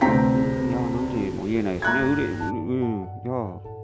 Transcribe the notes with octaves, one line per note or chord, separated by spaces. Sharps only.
D2 C3 C4 G5 A#5 B6
A#5 F#6 G#6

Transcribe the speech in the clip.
うん、いやー、なんても言えないですね。うれ、うん、いやー、